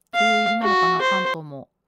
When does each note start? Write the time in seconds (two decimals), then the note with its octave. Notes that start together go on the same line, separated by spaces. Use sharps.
0.15 F5
0.62 F#4
1.02 C5